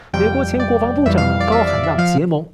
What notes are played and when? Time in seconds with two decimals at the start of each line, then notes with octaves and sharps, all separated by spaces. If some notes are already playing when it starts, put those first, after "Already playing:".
0.13 F2 C3 G3 G5
0.60 D5
1.06 F2 E3 G3 E5
1.18 F5
1.40 D5
1.52 E5
1.67 D5
1.84 E5
1.98 F3 F5